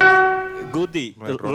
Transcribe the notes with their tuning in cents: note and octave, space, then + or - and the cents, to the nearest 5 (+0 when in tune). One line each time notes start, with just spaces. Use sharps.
F#4 +30